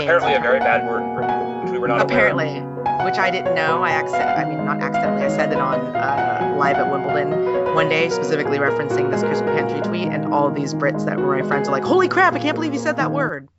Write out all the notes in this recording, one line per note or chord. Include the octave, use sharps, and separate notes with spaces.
F#5
A#3 G#5
A#3
F#5
B2
A#3
B2 F#5
G#5
A#3
F#3
C#3
B3
C#3
B3
B3
G#5
B2 F#5
B3 F5
B2 C#5
B2 B4
B2 G#5
B3 F5
F#5
F5
D#3
G#3
B3
F5
G#3 D#5
C#5
D#3
D#5
B3
B4
B3 D#5
A#2 F5
G#5
A#2 F#5
F#3 G#5
F#3 F5
F#5
F#3
B2 F5
F#3 D#5
B4
B3 C#5
B4
B2 C#5
F#3
A#4
B3
A#2 G#4
B3 A#4
A#2 F#4
G#3 G#4
A#4
B3 G#4
A#4
A#2
G#3
D#3
D#3
D#3
D#3
G#3
B3 F#4
G#3
G#4
B3
A#2
B3
A#2
A#3
A#3
D#3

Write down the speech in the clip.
is apparently a very bad word in Britain, which we were not aware of. apparently which i didn't know. I acc- i mean not accidentally i said it on uh live at wimbledon one day specifically referencing this chris mckendry tweet and all these brits that were my friends are like holy crap i can't believe you said that word.